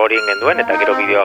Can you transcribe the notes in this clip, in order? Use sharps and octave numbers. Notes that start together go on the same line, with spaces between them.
F6
G2
A#3
D#4
C4
A#2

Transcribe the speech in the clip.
hori ingen duen, eta gero bideoa